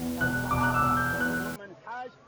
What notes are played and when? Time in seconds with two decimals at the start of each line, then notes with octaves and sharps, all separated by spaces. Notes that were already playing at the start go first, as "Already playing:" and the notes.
Already playing: E2
0.21 E1 F#6
0.51 E1 D6
0.63 F#6
0.74 E6
0.82 E1
0.97 G6
1.13 E2
1.20 F#6